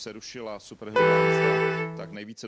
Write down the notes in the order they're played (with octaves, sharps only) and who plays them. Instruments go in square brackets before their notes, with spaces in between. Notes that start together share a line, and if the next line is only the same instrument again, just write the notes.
[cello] E3 A4 [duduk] G4 [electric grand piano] B4